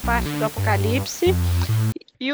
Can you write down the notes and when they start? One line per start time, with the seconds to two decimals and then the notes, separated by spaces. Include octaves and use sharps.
0.03 B1
0.25 D3
0.58 G2
1.26 F2
1.69 A2